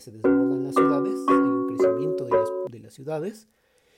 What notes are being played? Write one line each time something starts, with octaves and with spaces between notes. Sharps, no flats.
C#4 F#4 B4
C#4 F#4 B4 D6
C#4 F#4 B4 C#6
F#4 A4 C#5
F#4 A4 C#5 B5